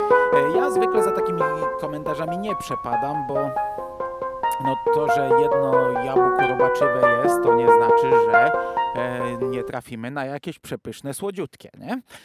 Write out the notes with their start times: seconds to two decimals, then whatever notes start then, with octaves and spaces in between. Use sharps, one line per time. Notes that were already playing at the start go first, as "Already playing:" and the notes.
Already playing: G#4
0.11 B4
0.33 B4
0.54 F#4
0.76 F#4
0.97 A4
1.19 A4
1.40 C5
1.62 C5
1.84 C5
2.06 C5
2.28 F5
2.49 C#6
2.71 C#6
2.92 G#5
3.14 G#5
3.35 D#5
3.56 G#5
3.78 C5
4.00 C5
4.22 C5
4.43 A#5
4.65 A#5
4.87 A#4
5.09 F5
5.31 A#4
5.52 C#5
5.73 B4
5.96 G5
6.16 F#4
6.39 G5
6.60 B4
6.81 D5
7.03 D5
7.25 F4
7.47 A#4
7.68 A#4
7.89 A#4
8.12 A#4
8.34 F5
8.54 C5
8.77 A#5
8.97 C5
9.20 C5
9.42 G4